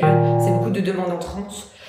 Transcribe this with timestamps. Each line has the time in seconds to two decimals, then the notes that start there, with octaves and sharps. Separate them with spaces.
0.03 A#2 D#3